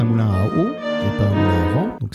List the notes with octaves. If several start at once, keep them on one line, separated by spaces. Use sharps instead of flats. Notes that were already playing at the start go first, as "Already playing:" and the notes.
Already playing: F#3 B3 D4
D3 F3 A#3 D#5
D#3 A#3 D4 D5
D3 F3 G#3 B3 D#4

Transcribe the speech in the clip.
un moulin à eau et pas un moulin à vent, donc